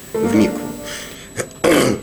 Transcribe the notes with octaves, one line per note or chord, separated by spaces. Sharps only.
A3
A#3
D4